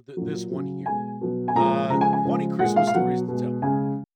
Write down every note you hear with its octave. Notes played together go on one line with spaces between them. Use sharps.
A#2 F#3
C#3 F#3
B2 G#3 G#5
B2 F#3
G#5
A#2 F3 G#3 A#5
C#3 F3 G#3 A#5
G#5
G#5
C#3 F3 G#3
A#2 G#3 F#5
F5
F5
B2 F#3 F#5
B2 G#3
C#3 G#3 G#5